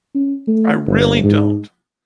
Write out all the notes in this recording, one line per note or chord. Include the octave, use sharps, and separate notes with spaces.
C#4
A3
G1
G#2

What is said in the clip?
I really don't.